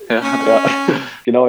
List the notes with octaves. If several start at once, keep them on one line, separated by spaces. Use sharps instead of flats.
C#4